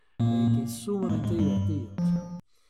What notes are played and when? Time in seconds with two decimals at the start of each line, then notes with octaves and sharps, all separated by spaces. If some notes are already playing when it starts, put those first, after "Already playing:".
0.20 A#2 A#3
1.03 A#3
1.09 G#2 G#3
1.24 G#2 G#3
1.39 G2 G3
1.98 F3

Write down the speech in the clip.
eh, que es sumamente divertido, chamo.